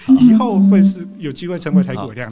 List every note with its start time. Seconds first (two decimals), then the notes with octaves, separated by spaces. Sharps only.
0.08 C4
0.20 B3
0.29 A3
0.50 G3
1.72 F#3